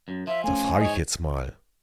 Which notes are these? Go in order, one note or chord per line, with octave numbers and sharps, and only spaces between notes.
F#2
F3 E5
A3 C#4 G#5
G#2 C#5 D#5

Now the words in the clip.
da frage ich jetzt mal,